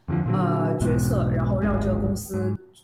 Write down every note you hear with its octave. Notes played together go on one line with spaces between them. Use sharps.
F2 D3 D#3 F3
A#2 D3 F#3
B1 E2 G#2 B2
D1 G#1 G#3
G#2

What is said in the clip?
呃决策，然后让这个公司